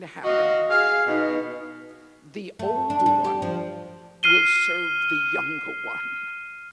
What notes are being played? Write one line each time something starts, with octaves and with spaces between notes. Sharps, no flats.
F#4 D#5 F5
G#4 F5
B2 D#4
A3
D4
G3
G4
F3
F6 C7 D#7 G7